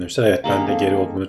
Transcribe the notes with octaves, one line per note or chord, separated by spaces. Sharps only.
C5
D#3 A#3 G#4 F5 A#5 D6
C4 A4 F5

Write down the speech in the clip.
demişler. Evet ben de Geri Oldman'ı